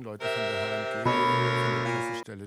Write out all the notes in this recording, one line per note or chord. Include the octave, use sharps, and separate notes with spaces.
C3 A#4 E5
D2 B2 A#4 C#5 B5 D#6
A#2